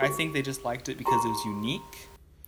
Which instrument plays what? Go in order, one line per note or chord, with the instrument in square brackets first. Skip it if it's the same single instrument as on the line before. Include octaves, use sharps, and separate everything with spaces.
[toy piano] G4
G4 A#5 C6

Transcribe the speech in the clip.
I think they just liked it because it was unique